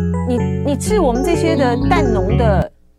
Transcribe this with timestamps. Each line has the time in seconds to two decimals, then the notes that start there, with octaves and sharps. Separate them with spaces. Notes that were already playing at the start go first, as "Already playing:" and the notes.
Already playing: F2 F3 G#4
0.14 B4
0.38 F2 C#3 F#3 A4
0.86 G#1 G#2 F#3
1.15 F#4
1.24 G#4
1.34 F#2 D3 F#3 A4
1.48 C#4
1.57 B3
1.71 B3
1.81 A1 G#2 F3 C#4
1.96 G#4
2.05 F#4
2.29 D2 C#3 F#3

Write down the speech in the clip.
你你置我们这些的蛋农的，